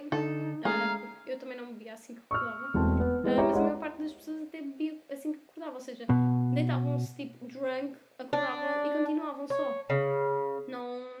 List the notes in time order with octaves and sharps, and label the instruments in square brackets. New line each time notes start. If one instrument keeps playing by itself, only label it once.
[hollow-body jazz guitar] D3 [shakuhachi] D#4 [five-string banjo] A4
[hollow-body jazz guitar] G#3 A3 C#4 [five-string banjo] G#4 [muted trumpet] F5 [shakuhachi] A#5
[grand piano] C#6 E6 F6
E1 E2 A3 C4 A5
B3
E3 G#3 B3 C4
E4 G4 C#5 E5 A#5
G#3 E4 C#5 F#5
[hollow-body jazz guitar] B2
[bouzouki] D4
C#5
C#3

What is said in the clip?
uh, porque eu também não bebia assim que acordava, mas a maior parte das pessoas até bebia assim que acordava, ou seja, deitavam-se tipo drunk, acordavam e continuavam só não,